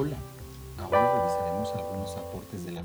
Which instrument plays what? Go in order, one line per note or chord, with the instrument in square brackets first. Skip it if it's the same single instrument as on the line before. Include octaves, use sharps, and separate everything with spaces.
[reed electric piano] B4 D5 G5 B5